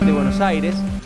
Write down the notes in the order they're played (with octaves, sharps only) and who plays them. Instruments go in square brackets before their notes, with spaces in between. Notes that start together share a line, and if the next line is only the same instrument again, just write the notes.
[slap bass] G3